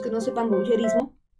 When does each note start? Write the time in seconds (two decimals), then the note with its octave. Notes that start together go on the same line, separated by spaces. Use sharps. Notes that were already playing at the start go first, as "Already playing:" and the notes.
Already playing: C5
0.22 G4
0.53 C5
0.84 E5